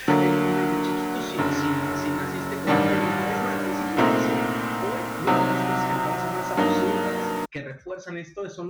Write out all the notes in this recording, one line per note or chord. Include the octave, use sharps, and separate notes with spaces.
D2 D3 F#3 A#3
F#1 F#2 D3
A1 G2 D#3 G3
C2 A#2 A3 C4 D#4
C2 C3 F#3 C4 D#4
G2 F#3 A#3 D#4